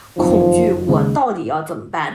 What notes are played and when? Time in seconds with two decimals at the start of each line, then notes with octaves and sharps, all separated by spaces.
0.17 F#1 F2 D#3 F3
0.87 D#2 C#3 G#3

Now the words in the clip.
恐惧，我到底要怎么办？